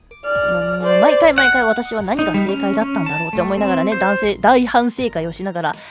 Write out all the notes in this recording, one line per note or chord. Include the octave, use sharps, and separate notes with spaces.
D5 F6
C5 D5
F#5
D#4
G3
C#4
C#4
A5
A3
C4
C5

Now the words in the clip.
もう毎回毎回私は何が正解だったんだろうって思いながらね男性大反省会をしながら